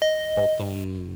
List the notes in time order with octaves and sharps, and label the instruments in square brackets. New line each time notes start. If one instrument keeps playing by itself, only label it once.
[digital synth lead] D#5